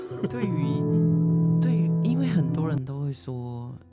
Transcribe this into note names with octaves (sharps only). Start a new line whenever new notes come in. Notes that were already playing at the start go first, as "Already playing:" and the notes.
Already playing: F#4
B2
B2
E3 D4
A3
A2
G#3
E3 G#3
A2
B2
B2
B2 A3
B2
B2 C#4
B2
B2 D4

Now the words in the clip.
对于对于，因为很多人都会说